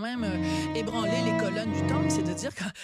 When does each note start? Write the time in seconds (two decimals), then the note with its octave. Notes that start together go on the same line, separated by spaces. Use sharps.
0.17 F2 D3 F3 D#4
0.91 A#2 F3 E4
1.63 F#2 C#3 E3 D#4